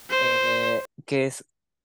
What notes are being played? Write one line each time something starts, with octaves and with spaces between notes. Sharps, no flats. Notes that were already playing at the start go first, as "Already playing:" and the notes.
C5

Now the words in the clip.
eh, que es